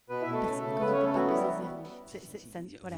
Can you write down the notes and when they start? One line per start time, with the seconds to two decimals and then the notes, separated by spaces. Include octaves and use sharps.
0.09 B2 B3 B4
0.21 E4 E5
0.27 B2
0.33 A3 A4
0.45 C#3
0.62 C#3
0.80 C#3 B3 B4
0.92 C#4 C#5
0.97 C#3
1.04 A3 A4
1.15 F#3 B3 F#4
1.27 E4
1.33 G3